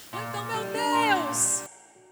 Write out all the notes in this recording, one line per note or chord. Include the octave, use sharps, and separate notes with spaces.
A#2
A#2
G3
D4
A#2
A#2
G3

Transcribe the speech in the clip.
Ou então, meu Deus,